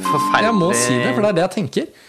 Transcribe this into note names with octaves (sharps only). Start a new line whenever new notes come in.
D4 C6
D4
G4
G4
D4
D4
G4
G4